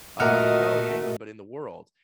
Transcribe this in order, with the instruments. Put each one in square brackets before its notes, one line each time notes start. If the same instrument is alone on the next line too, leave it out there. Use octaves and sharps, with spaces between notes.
[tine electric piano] A#2 F#5 F6 [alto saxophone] A3 [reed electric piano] F#4 A#4 E5 [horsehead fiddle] D#5